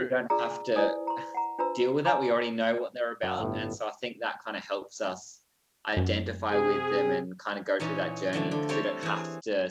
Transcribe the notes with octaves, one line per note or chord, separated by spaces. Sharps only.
D4 F4 G#4 D5 A#5 E6
E4 B4 C5 D5 G#5 D#6
A#5 C6
F#5 A#5
D4 F4 B4 C5 A#5 E6
C#5 G#5 A#5 C6 D6
F#2
G1 A2
F#2
C3 G#4
A#2 E3 C#4 D#4
D3 E3 F3 A3
D3
G3 C4 A4 C#5 G5
E3 G#4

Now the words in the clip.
We don't have to deal with that. We already know what they're about. And so I think that kind of helps us identify with them and kind of go through that journey because we don't have to